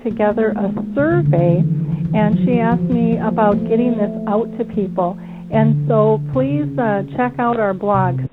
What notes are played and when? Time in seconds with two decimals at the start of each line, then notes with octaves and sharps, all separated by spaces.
0.11 A#3
0.31 G#3
0.52 G#3
0.99 C#3
1.12 D3
1.26 D#3
1.38 E3
1.52 F3
1.92 F3
2.05 E3
2.18 F3
2.32 F#3
2.53 F3
2.72 F3
2.92 F3
3.12 A#3
3.52 A3
4.73 F3
5.53 D3
6.33 C#3
7.94 C3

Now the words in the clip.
together a survey. and she asked me about getting this out to people. And so please uh, check out our blog because